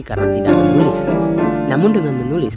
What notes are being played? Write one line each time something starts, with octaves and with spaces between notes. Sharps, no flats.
G3 D4 G4
D3 F3 C#4 F4 C#5
G3 C#4 F4 A4
E3 G3 A#3 C#4 E4
D3 A3 D4 F4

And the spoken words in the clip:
karena tidak menulis. Namun dengan menulis